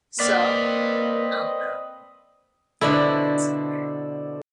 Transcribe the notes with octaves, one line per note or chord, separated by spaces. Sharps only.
A#3 C4 B4 D5 D#5 F5
B2 D3 E4 A4 C5 D5